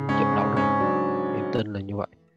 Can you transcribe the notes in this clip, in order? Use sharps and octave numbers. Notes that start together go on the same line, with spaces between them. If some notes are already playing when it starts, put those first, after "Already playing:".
Already playing: C#3
G#2 C#4
G#2
G#2 C#4
F#3 D4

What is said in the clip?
trận đấu này. Em tin là như vậy.